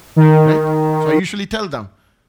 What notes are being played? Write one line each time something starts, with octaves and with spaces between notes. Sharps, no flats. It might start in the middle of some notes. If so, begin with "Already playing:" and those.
D#3